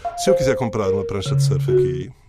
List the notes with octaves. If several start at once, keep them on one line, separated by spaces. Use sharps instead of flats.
F5
C5
A#4
C#3
F#4